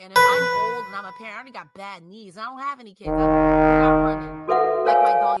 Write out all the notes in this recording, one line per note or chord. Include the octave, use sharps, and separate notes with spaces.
B4
F1 D#3
F#4 A4 B4 E5 F#5
A#4 B4 C#5 F5 G#5